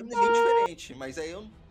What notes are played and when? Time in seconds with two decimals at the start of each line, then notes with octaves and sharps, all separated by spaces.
0.15 A#4